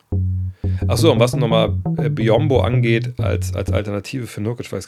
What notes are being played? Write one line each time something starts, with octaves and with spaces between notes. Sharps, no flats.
F#2
F#2
F#2
A2
B2
D3
E3
F#2
E3
E3
D3
B2
A2
F#2
B2
A2
F#2
F#2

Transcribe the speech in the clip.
Achso, und was nochmal äh, Biombo angeht, als, als Alternative für Nurkic, weil ich es